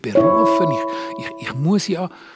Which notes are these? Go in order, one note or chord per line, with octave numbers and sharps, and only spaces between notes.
E4 C#5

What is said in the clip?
berufen, ich, ich, ich muss ja